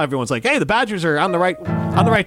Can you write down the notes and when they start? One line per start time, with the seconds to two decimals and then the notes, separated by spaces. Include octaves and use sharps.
1.28 D#5
1.65 F#2 A2 E3 G3 A3
1.92 G#2 C#3 F3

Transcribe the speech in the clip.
everyone's like, hey, the Badgers are on the right on the right